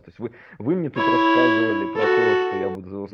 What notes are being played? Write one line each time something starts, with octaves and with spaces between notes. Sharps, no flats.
E4 C#5
F#4 A4